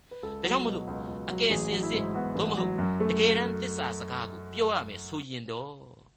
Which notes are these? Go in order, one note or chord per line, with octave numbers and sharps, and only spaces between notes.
B4
C#2 A4
F#3
B2
C#2
C#2
F#3
A1 G#4
F#3
E4
G#2
B3 F#4
A1
F#3
F#2
A3